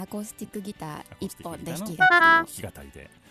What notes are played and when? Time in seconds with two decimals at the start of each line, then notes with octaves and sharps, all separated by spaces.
2.01 F#5
2.10 F4
2.20 E4